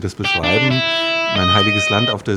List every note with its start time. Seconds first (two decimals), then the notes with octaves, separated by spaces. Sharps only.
0.25 G4
0.44 D4
0.71 E4
1.36 D#5